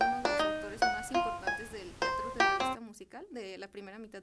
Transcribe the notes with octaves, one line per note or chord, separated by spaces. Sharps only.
G5
D4
D#4
F#5
F4
G#5
C5
G4
C4